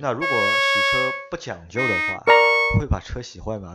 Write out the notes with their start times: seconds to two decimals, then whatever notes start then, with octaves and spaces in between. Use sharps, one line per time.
0.22 C#5
1.77 D#4
2.27 A#4 D5 A#5 C#6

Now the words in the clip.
那如果洗车不讲究的话，会把车洗坏吗？